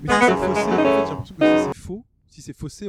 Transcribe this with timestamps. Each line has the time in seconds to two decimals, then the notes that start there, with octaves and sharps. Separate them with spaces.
0.08 G#3 B3
0.21 B3
0.27 F#2 C#3 E3 F#3 A3
0.42 F#3
0.56 G#3
0.70 F#3 A3
0.79 D#4
0.84 A3 C#4
1.41 F#2 C#3 F#3 B3 D#4